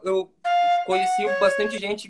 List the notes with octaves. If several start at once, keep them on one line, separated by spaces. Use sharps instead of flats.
F5
F#5
C#5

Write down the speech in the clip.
Eu conheci bastante gente